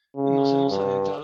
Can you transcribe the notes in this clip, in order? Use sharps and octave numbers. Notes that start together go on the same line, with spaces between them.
C#3
G2